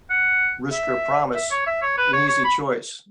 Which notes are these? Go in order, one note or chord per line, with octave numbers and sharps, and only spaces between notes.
F#5
E5
E5
C#5
E5
C#5
B4
C#5
C#5
B5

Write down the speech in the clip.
risk or promise, an easy choice.